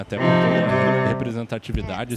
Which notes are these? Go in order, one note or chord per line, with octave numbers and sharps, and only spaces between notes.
C3 F3 C4 D#4
C3 G3